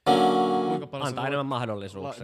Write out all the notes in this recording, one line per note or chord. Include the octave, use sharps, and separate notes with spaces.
D3 F#3 A#3 C#4